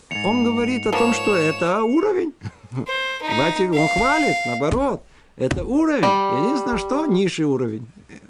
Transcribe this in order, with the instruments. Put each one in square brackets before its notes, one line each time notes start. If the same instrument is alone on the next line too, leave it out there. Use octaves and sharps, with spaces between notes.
[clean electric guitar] E2 G#2 [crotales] C#7 F7
[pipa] F3 A#3 B3 [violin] C#5 E7
[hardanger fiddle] C5
D#4
F5
[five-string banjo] G3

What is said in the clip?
Он говорит о том, что это уровень. Давайте, он хвалит, наоборот. Это уровень. Единственное, что низший уровень.